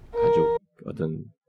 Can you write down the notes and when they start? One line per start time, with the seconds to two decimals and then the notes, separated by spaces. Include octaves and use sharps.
0.15 A#4